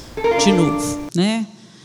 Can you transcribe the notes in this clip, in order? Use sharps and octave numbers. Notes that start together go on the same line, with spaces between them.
A4
A#4
F4
D4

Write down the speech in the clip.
de novo, né?